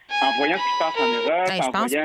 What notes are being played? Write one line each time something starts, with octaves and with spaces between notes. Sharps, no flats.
G#5
B5
A#4